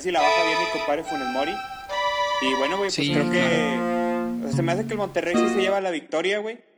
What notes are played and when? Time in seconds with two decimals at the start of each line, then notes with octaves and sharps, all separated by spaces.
0.18 A4 E5 B5 D#6 A6 D7
1.05 G5 E6
1.88 D5 B5 D6
3.09 F3 A#3
4.53 C#3
5.34 A#3 F4 F#4 D#5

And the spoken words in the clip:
si la baja bien mi compadre Funes Mori. Y bueno, güey, pues creo que... se me hace que el Monterrey sí se lleva la victoria, güey,